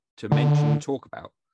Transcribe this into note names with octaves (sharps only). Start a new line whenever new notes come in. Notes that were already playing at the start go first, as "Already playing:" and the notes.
D3